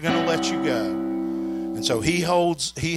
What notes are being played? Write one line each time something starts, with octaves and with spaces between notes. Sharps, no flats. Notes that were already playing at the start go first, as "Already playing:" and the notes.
G3 C4 E4 C#5 F#5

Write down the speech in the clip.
going to let you go. And so he holds he